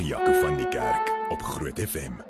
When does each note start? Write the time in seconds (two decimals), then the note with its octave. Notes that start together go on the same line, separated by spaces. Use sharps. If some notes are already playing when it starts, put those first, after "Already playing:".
0.18 F#4
0.81 A4